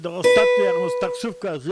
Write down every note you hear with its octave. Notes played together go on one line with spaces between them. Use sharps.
B4